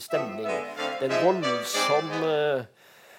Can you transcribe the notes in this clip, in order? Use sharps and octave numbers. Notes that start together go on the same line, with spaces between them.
A2 F3 B3 E5
D3 G#3 B3 E5
D3 A3 C4 F5
G#2 F3 G#3 E5
B2 B3 D5
G#2 G#3 C4 D5
G#2 G#3 B3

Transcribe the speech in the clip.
stemning. Det er en voldsom uh,